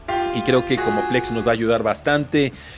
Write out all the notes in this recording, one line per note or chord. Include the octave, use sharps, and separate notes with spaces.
F4 G4
F#4 G#4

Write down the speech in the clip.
y creo que como flex nos va a ayudar bastante.